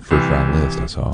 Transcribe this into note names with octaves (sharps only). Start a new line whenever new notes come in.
C2 C3 E3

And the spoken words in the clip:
first round list, I saw.